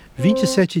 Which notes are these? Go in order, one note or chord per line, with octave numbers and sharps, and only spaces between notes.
C4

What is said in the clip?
27